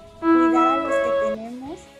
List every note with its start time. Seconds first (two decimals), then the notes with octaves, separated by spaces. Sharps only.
0.22 E4
0.53 E5
0.87 C#5